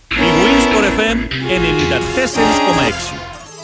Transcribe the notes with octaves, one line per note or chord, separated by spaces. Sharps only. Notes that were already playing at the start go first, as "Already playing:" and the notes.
B3 C#4 E4 A4 A#4
F4 F#4 G#4
C#4 D4 G#4 D#5 G5 A#5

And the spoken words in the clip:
Η Winsport FM 94,6.